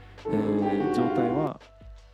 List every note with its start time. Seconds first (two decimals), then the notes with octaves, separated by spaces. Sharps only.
0.25 G#1 G2 D#3 A4
0.43 G#4
0.62 G4
0.80 F#4
0.98 F4
1.16 F4